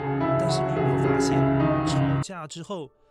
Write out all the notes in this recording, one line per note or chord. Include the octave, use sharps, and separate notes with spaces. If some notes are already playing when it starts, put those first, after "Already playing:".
Already playing: C#2 C#3 F#4 G#4 A4
C#2 E4
F#3 F#4
C#2 G#4
C#3 G#4
C#2 E4
D#3 D#4
C#2